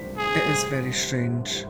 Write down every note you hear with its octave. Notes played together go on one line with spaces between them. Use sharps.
G#4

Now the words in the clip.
it is very strange.